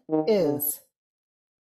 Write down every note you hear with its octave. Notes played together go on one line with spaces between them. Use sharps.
D#3
D3